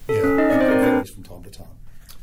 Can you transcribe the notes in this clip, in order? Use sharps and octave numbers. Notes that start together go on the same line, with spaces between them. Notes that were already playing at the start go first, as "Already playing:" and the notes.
A4
C#4
D#4 D#5
D5
C4
C5
C4 A#4
D4 B4